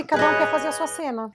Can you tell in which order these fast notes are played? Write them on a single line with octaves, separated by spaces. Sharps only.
G#4 B4 D#5 C#5